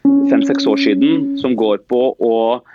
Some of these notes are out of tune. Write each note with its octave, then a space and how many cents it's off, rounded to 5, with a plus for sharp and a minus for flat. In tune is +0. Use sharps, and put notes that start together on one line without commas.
C#4 +5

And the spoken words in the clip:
fem-seks år siden, som går på å